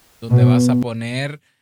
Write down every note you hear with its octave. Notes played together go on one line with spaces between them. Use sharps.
B2